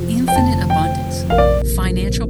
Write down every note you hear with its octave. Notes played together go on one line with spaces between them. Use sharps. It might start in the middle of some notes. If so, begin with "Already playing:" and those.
Already playing: F1 F2
G5
F1 F2 D3 A3 A5
G5
F5
D5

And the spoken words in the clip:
infinite abundance, financial